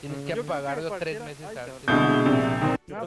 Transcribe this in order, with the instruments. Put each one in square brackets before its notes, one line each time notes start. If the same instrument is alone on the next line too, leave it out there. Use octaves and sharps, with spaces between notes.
[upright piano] C2 G6 [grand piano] B2 D3 G#3
[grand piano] A#1 [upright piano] C3
[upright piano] D#3 C4